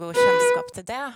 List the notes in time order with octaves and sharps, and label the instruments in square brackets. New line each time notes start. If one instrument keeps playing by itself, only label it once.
[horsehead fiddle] B4